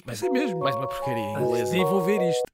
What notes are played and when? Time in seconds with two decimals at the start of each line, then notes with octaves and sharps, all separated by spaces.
0.22 F#4 B4 F5 A#5
0.61 C#5 F5 A#5 C#6
1.00 C#5 G#5 B5
1.39 F#4 B4 D#5 G#5
1.78 A#4 C#5 F#5 A#5 C#6
2.17 B4 D#5 F#5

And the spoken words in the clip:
Pensei mesmo. Mais uma porcaria inglesa. Nem vou ver isto.